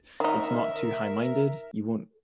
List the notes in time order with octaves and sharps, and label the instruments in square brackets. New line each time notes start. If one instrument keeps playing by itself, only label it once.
[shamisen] D#3 D#4 [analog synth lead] A#4 [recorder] E5